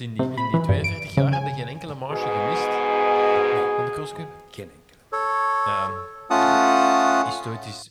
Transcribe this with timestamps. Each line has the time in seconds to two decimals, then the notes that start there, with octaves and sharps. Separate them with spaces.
0.19 C3
0.38 B5
0.54 E3
0.69 G2
0.84 D7
1.17 C#3
1.33 G#5
2.10 G#2 B2 G#4
5.12 A4 C#5
6.30 A3 C#4 F4 F#5 A5 D#6